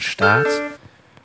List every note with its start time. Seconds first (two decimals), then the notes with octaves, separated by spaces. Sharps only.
0.22 A4 F6 G6
0.45 D4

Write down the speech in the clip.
Staat